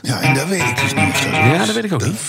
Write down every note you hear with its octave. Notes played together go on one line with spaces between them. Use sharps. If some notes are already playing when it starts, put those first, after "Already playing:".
D#3
B2
C#3
D#3
C#3
D#3